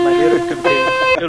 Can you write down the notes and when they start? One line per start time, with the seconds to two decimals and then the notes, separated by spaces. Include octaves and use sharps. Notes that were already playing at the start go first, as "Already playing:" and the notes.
Already playing: F4
0.65 C5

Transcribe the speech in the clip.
maneiro porque eu não tenho, eu